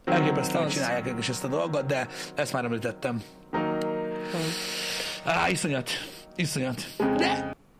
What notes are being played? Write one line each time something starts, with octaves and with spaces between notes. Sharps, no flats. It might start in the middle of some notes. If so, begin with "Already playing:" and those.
D#3 F#3 C4 F#4
D#3 F#3 A#3 D#4 A#4
F2 C#3 G#3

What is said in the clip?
Elképesztő, hogy Az. csinálják ők is ezt a dolgot, de ezt már említettem. Az. Á, iszonyat. Iszonyat. De